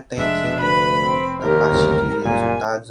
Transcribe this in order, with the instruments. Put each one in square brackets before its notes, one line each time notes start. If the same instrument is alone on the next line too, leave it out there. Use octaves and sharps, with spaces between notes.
[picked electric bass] F1 [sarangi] G#3 [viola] D4 E5
[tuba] D2 [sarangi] B4 [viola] B5
[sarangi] C4
[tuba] D#2 [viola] G4 [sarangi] A#4
[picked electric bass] F#1 D2 C3 [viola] G3
[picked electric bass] F#1 A#3 [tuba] A#2 [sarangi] G#5